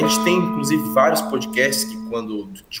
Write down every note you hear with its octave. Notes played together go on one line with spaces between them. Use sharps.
A3 B5 D#6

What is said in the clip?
gente tem inclusive vários podcasts que quando, de